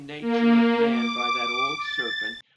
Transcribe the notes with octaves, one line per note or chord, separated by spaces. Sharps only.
A#3
D6
A6